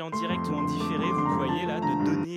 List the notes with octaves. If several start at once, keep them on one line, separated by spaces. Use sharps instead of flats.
A3 C6
F2
C6
D3
C6
F2
A3 D6
F2
C6
D6
D3 C6
A#5
F2
F3 A5
A3
D3 A#5
G2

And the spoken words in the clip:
en direct ou en différé, vous le voyez là, de donner